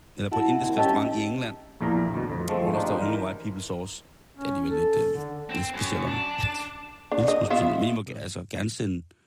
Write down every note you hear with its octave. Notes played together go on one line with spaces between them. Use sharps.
E4 F#4 F#5 A5
D#2 C4 G#5
C#4 D#4 G4 E5 G5 A5
A#1 E2 A#2 E3 A#4 A#5
D2 B2
F2
F3 G#3 A3 C4
G#3 D4 D#4 F4 G4
E3 A#4
C#4
A4
D3
C4
F#2
D4
D4
D#5
B3 F4 E5